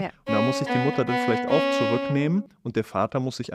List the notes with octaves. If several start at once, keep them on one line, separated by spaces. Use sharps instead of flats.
C#4
B3
B3
C#4